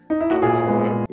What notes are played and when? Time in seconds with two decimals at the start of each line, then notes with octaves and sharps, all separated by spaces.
0.10 D#4
0.21 E4
0.31 F#4
0.42 A#2 G#4
0.67 G#3 B3
0.90 A#2